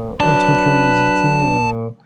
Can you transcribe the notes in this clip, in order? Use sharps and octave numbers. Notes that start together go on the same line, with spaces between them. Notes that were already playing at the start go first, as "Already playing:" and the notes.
F#3 D4 B4 A5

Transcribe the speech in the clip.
autre curiosité.